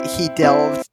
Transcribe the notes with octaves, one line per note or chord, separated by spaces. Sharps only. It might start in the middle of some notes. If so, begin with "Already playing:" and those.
Already playing: C4 E4
C4 E4